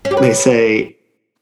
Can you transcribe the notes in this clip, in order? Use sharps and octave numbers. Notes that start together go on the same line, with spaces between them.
C#4
G4
B4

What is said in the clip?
they say